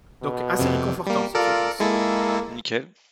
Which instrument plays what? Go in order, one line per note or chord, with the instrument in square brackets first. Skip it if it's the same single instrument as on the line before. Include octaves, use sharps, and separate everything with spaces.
[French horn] B2
[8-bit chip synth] F2 C3
G3 A#3
[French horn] F4 [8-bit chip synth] A4 A#4 D5
[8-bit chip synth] G#3 E4 A4 [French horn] A#3